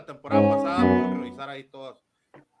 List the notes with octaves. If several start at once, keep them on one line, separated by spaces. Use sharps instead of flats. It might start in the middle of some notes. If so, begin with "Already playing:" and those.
G#2 C#4
F#2 B3